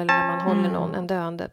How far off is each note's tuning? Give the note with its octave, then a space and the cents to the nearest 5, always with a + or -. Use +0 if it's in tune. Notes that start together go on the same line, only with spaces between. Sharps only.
C#4 -40 A5 +0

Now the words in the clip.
eller när man håller mm. någon, en döende